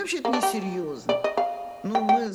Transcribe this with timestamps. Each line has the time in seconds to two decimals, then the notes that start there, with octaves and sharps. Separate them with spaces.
0.25 A#3
0.33 D4
0.43 G4
1.09 D5
1.24 D#5
1.37 F5
1.95 G5
2.09 G5